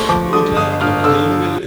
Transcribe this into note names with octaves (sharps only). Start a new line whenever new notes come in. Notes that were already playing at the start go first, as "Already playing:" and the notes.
Already playing: D#2 A3 C6 C#6
F3 D6
D3 D#6
G1 D#6
G1 F6
D3 E6